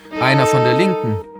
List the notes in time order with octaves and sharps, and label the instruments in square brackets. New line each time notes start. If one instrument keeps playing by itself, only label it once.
[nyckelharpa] D#4 A4